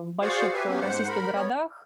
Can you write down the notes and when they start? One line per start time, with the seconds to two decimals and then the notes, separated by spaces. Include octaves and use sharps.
0.22 F#4 G#4 C5 D5 F5 F#5
0.54 G4 B4 E5 G#5
0.68 A#3 B3 C#4 G4
0.80 G#2 C5 F#5
1.08 A#4 B5
1.35 B3 C#5